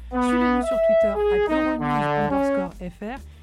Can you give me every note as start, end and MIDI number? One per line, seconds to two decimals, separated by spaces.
0.13 0.59 59
0.63 1.09 76
1.15 1.44 68
1.47 1.71 63
1.80 2.27 50
2.29 2.61 61